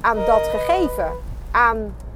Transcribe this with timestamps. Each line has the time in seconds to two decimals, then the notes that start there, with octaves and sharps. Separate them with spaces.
0.17 A#4 D#5
0.52 B4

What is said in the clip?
aan dat gegeven. Aan